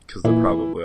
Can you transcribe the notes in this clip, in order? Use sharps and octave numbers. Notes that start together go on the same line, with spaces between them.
A#2 E3 E4